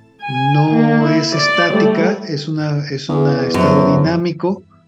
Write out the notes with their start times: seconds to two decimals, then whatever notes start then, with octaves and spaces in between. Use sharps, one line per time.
0.21 G#5
0.71 A#3
1.03 E4
1.35 D5
1.71 G3 A3
3.09 E2 G#4
3.54 F#2 F3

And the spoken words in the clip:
no es estática, es un es estado dinámico,